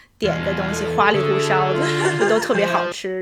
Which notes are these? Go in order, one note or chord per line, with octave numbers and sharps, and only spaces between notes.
E2 B2 G#3 F4
A4
D3 F#4 G#4 E5
F4
F3 C5